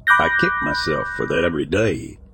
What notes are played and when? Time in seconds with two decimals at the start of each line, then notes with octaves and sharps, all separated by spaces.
0.07 B5 D6 F#6 G6 A#6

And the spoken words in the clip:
I kick myself for that every day,